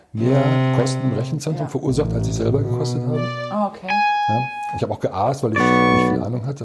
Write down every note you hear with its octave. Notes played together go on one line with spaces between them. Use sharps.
C3
A1
B2
D5
G#5
B1 B3 D5 C#6